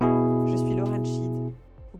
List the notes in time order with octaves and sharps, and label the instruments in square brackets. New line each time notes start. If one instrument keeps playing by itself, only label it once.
[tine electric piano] B2 E4 G#4